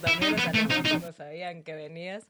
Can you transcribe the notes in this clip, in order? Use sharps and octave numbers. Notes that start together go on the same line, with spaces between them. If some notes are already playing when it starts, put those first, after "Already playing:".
E4
D#4
B3
A3
D#4
D#4